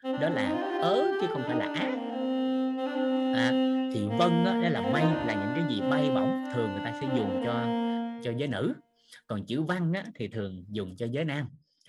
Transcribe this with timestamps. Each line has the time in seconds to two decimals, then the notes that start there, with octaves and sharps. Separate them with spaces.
0.04 C4
0.13 D4
0.29 C4
0.46 D#4
0.54 F4
0.62 G4
0.71 F4
0.79 G4
1.12 G4
1.20 A4
1.36 D4
1.48 D#4
1.59 D4
1.78 C4
1.95 A#3
2.11 C4
2.77 C4
2.86 D4
2.95 C4
4.09 A#3
4.76 A#3
4.84 C4
4.93 F4
5.00 D#4
5.09 D4
5.75 C4
6.41 D4
7.02 D4
7.07 C4
7.17 A#3
7.24 C4
7.40 A#3